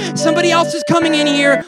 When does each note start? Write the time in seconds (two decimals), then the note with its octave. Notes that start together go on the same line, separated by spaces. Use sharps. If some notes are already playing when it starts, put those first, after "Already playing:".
Already playing: D3 G3 B3
0.19 D5
0.60 D5
1.02 E3 A#3 D4 F#4
1.42 E5